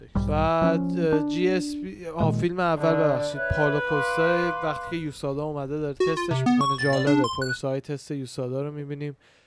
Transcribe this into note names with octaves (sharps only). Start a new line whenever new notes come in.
B1 G#2 G3
F3 C#4
D4
A#2 D#3 G#3
D3 D5
B4 C#5 E5 F#6
F5 C6 D6
F#4
F4
C3
B3
C#6
A6
D5
D4
C6
F#6